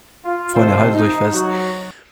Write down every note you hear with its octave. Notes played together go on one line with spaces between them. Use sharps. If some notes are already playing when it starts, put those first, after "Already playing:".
F4
C3 D#3 A3 C4 A4 C5
D#4
F#3 F#4